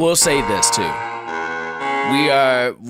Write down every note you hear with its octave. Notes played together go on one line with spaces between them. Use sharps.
A#2
E2
C#3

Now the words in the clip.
will say this too. We are.